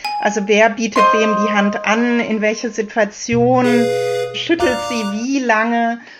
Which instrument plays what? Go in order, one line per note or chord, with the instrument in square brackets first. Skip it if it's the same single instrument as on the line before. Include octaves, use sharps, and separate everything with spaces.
[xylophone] G#5
[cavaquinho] C5 D#5 C6
[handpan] B2
[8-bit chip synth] G#4 B4 F5
[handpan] D5 F5 [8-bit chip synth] A#5 D6 F#6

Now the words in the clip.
Also wer bietet wem die Hand an, in welcher Situation, schüttelt sie wie lange?